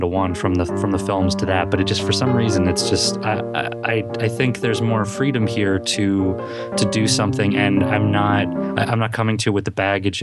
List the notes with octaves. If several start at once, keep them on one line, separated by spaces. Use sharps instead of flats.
G#3
G#4
F3
G2
G2
G3
G2
G2
G2
G3 G#4
F4
G3
G#4
A#2
G#4
G3
A#2
A#2
A#2
A#2
G3
A#2 G4
G#4
G3 G4
G3
A#2
A#2
G3
A#2 G#4
C5
A#2
C5
G3 C5
C#5
C3
C3
C3
F2 C#5
E3
F2
G3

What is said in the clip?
to one from the from the films to that. But it just for some reason it's just I I I think there's more freedom here to to do something, and I'm not I, I'm not coming to it with the baggage